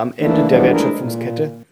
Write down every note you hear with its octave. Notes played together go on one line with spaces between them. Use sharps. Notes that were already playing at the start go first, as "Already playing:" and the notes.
E3 A3 A#3 D4 E4
E3 F3 G3 G#3 B3 D4
G#3 A3 D4 E4 G#4 A#4
A#2